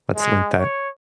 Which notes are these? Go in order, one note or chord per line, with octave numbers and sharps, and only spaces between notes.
G#3
C#5